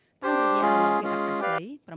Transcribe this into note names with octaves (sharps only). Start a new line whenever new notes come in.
D4 G4 C5
G#3 C#4 F4 G#4
G#3 C#4 F4 G#4
G4 B4 D5 F5